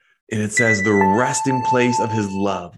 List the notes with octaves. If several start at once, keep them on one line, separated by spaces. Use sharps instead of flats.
B6
A5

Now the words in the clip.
And it says, the resting place of his love.